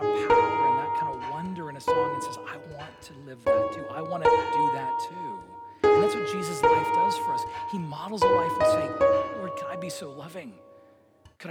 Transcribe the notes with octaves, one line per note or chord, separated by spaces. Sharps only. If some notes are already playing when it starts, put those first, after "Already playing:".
Already playing: G#4
A#4
B4
C#5
A#4
G#4
A#4
B4
D#5
C#5